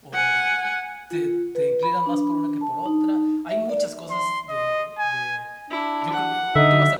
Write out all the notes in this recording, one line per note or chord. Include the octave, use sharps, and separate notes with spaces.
F#5 G#5
F4
B4
B5
D4
A5
D#4
E5
D5
C6
D#5
G#5
D4 E4
F#5
D3 D#4 E5